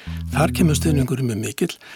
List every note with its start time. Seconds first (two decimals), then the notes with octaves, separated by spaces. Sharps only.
0.07 E2
0.33 B2
0.60 E2
0.86 B3